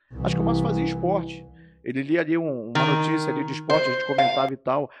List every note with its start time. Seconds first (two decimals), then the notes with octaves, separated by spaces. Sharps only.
0.14 C2 E3
2.75 D#3
3.70 C5
4.18 F5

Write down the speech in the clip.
Acho que o Márcio fazia esporte. Ele lia ali um- uma notícia ali de esporte, a gente comentava e tal.